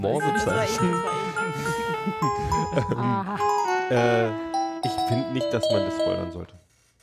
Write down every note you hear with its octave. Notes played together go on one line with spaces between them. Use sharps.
G#4 G6
G6
A4 F6
A#4 E6
E6
A4 D#6
A4 F6
A#4 F6
A4
G#4 C6
G#4 B5
G#4 C6
B5
A#5
F#4 A5
F#4 G#5
E4
G5
E4 F#5
F#5
E5
D5
D#5
E4 D5
D#5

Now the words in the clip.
Das war ich, das war ich. Aha. Äh, ich finde nicht, dass man das spoilern sollte.